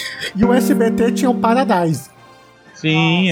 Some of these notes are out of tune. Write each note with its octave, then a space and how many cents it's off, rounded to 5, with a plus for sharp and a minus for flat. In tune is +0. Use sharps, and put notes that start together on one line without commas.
G3 -10 A#3 +0